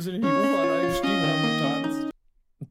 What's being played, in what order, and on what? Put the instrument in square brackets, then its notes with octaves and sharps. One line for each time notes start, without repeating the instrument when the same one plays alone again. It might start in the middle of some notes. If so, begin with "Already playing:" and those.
[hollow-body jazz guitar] C#4 [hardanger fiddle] C#5
[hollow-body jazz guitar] C#4
F4
F4
[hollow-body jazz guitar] C#4 [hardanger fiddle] D#5
[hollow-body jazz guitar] D#3
A#3
C#4
D#4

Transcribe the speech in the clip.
sind in die U-Bahn eingestiegen und haben getanzt.